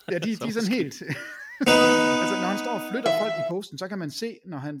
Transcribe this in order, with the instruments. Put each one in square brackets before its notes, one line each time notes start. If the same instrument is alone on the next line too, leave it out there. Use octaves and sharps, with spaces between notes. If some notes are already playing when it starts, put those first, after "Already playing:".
[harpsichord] B3 D#4 B4
[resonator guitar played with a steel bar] E5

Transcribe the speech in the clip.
ja, de, de er sådan helt... altså, når han står og flytter folk i posten, så kan man se, når han